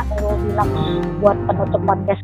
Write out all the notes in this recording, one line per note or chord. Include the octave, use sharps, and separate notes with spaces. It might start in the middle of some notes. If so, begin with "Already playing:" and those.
Already playing: A#2
A#2
C3
D#3
F3
A#2
A#2
D#3
F3
G3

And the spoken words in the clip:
lo bilang buat penutup podcast